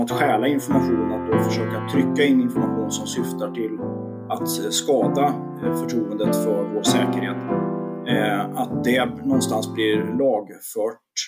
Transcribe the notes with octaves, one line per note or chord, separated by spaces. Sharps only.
B2 B3 F4
F2 C3 F3
A2 F3 B3
C3 F3 C4
G2 D3 A3 C4 E4
F3 C4 G4
A2 G3 B3
E3 B3 E4
D3 F3 C4 F4
E3 B3 E4
F3 A3 D4
B2 G3 C4 F4
E3 G3 B3 F4
D3 G3 B3 D4
E2 D3 A3 D4
A2 F3 C4 G4
G2 F3 A3 E4